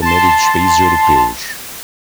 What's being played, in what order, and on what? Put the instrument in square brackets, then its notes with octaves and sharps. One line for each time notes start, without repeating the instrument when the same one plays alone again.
[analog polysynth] A5 C6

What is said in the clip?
a média dos países europeus.